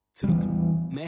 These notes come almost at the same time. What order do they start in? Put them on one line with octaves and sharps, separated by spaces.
G3 E3 B3